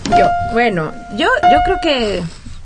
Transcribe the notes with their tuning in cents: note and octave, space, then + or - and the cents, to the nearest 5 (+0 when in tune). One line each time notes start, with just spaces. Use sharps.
F5 +0
F5 +40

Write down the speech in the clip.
yo, bueno, yo, yo creo que